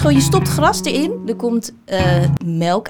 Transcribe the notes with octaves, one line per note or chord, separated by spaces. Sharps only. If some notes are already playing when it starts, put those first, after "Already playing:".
Already playing: E2 C#3
E3
E3
F#3
E2 C#3 E3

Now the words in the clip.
gewoon, je stopt gras erin. Er komt eh, melk